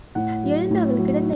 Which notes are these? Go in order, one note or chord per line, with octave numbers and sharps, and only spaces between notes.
A2 F#5
F#3
A2
F#3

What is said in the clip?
எழுந்து அவள் கிடந்த